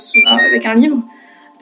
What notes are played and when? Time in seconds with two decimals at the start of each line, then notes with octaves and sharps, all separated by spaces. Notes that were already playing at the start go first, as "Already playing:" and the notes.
0.14 D7
0.26 F#7
0.37 A#6